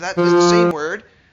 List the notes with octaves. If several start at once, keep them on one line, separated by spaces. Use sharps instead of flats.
F3